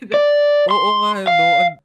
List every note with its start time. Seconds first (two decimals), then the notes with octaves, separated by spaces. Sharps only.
0.14 D5
0.71 C6
1.27 F5